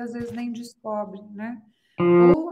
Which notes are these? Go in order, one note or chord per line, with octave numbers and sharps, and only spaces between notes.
F3